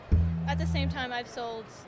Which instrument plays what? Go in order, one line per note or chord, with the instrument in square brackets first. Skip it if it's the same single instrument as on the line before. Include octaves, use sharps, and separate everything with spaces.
[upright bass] E2